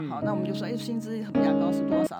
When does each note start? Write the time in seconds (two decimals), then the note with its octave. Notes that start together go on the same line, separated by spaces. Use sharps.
0.22 C#3 G#3 D#4
1.35 D#3 G#3 C#4
1.91 D#4